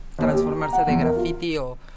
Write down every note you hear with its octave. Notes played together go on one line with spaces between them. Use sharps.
D#2
G4
A#5
F#5
E2
A#4
F4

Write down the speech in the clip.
transformarse de graffiti o,